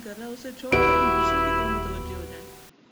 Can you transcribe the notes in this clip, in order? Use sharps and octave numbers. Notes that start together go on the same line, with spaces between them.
D#1 F#2 B3 E4 F#4 G4 B4 D7